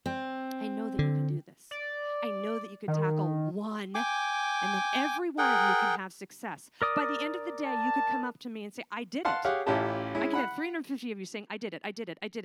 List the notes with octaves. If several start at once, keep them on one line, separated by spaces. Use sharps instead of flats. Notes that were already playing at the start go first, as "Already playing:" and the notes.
C4
D3
D5
D#3
G5 G#5 D6
G#4 A#4 F#5 G5
A#4 D5 D#6
A5
F5 F#5 A5 C6
G4 G#4 C#5 F5 F#5
A1 C#4 E4 F4 G4 A5
G#3 C#4 E4
F#5 B5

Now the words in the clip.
I know that you can do this. I know that you can tackle one and that every one of you can have success. By the end of the day, you could come up to me and say, I did it. I could have 350 of you saying, I did it, I did it, I did